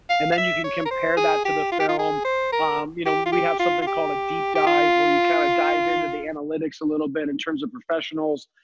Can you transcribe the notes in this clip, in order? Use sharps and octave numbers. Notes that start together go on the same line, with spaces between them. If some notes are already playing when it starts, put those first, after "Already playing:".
F5
F5
E5
C#5
A#4
C5
G#4
G4
F4
G4
F4
G#4
C5
A#4
G4
F4
G4
F4
F4
G4
G4
F4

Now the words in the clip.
And then you can compare that to the film. Um, you know, we have something called a deep dive where you kind of dive into the analytics a little bit in terms of professionals.